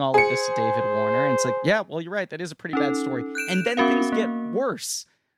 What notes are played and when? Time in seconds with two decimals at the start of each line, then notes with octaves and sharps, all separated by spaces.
0.14 G#4 C5 C#7
2.73 C#4 D#4 A4
3.35 F#6 G6 D7 E7
3.77 B3 C#4 F#4 A#4 F5
4.12 A#3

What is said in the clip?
all of this to david warner and it's like yeah well you're right that is a pretty bad story. And then things get worse